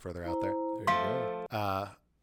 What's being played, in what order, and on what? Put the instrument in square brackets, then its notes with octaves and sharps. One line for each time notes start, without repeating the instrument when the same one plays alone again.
[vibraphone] E4 C5 A#5
[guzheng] F3 A3 A4 [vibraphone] C5 [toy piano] F5 C6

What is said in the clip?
further out there. There you go. Uh,